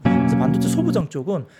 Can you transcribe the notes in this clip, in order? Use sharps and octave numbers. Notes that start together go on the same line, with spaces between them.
B2 F#3 A#3 C#4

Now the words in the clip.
그래서 반도체 소부장 쪽은